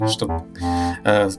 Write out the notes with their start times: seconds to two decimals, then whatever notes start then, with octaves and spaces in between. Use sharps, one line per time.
0.01 A2
0.28 E2
0.56 F2